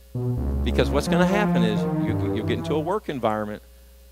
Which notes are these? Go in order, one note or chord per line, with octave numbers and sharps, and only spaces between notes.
B2
C#2
F3
D#3
G2
E3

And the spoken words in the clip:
Because what's going to happen is you, you'll get into a work environment,